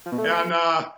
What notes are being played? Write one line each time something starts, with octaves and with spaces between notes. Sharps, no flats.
F3
B2
A3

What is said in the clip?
And uh,